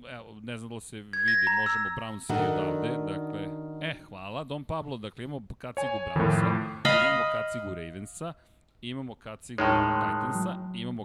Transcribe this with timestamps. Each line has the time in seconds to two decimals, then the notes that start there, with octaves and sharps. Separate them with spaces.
1.13 G#6
1.28 A#6
1.47 A#5
1.66 E6
2.29 D#3 D4 F#4 A4
5.77 C#5 G#5
6.16 F2 A2 D#3
6.85 D#5 F5 B5
9.58 D#2 A2 D#3 G#3 D#4 C#5
9.95 C6 F#6
10.35 F#3